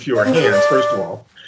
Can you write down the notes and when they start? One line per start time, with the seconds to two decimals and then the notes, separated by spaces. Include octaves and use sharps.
0.15 D#5
0.24 C4
0.33 B4
0.42 G#4
0.51 D5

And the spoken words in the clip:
fewer hands. First of all,